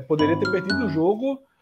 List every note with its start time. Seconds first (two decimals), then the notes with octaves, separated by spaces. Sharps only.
0.19 G#1 B5
0.44 F#3 F6
0.70 F#2 F#6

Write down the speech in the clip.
Poderia ter perdido o jogo